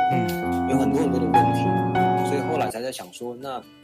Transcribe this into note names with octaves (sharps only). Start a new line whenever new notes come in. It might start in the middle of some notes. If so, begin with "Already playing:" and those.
Already playing: F#5
F3
F2
C#3
F2
A#2 G#5
F#3
F#3 F#5